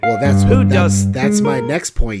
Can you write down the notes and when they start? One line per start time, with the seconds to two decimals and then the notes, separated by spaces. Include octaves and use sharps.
0.03 F5
0.25 G2
1.23 G#3
1.45 A#4